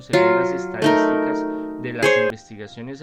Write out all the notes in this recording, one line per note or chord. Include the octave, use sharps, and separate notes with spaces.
F#3 F4
A3 D#4 A#4
G#4 C5 C#5